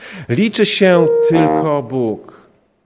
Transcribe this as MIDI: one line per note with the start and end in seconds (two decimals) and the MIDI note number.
0.96 1.29 70
1.33 1.59 39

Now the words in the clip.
Liczy się tylko Bóg.